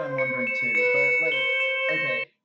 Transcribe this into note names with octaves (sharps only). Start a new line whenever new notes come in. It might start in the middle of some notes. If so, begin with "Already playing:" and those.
Already playing: C5
C#7
E7
B4 C#7
C#7
B4
C5 G7
E7
A#6